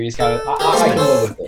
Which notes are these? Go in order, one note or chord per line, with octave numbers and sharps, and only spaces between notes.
A4
G4 G#4 A#4 D#5 G#5
G3 A3 A#3 C5 D5
A4 C5 C#5 G#5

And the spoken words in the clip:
He's kind of. I, I, I can live with it.